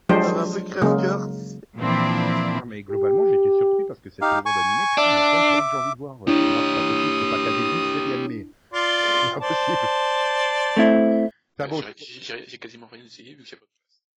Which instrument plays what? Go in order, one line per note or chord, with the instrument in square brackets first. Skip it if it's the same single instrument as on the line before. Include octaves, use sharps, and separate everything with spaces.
[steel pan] F3 F#3 G#3 D4 G4 C5
C#3 F#3 G#3 A#3
[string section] A#2 E3 F3 C4 D4 E4
[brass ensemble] G4
[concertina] D#4 G4 F5
G#5 C#6
[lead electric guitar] D4 [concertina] E5 D6
[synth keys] D4 E4 [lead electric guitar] G4 C#5 [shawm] D#6
[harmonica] F4 D5 C6
C5 D5 A5
[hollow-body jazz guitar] A3 C4 E4